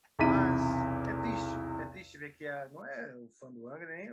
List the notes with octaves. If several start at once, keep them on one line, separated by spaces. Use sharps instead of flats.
B1 E2 C3 E4 B6 D#7